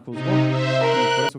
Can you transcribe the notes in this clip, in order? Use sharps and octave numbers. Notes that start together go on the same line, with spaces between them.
C3 D#4
C5 E5
A#4 F#6